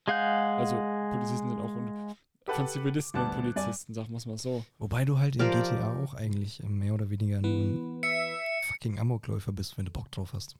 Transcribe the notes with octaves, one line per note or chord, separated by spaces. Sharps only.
G#3 G#4 F5 F#5 G6
G4 A4 B4 F#5 A5 D6
D2 G3 B3 A5 D6 F#6
G2 G3 D5 G#5
F3 G4 A#4 D5
E3 B3 B4
E5 C#7